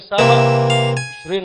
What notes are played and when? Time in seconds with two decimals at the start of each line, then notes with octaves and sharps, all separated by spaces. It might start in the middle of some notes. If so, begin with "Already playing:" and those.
0.18 C3 E3 A#3 E5
0.70 F5
0.97 G#5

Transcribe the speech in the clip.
saba ishirini